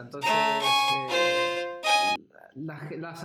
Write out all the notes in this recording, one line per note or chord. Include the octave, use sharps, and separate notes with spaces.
A3 A#5
G#5 C#6
F4 C5
D#5 G#5